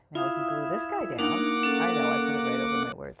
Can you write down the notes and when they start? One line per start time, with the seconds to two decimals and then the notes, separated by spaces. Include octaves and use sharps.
0.15 E4 F4 F5 D#6
1.19 A#3 D4 D#4 F#5 D6
1.63 C#4 A4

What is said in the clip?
Now we can glue this guy down. I know I put it right over my words.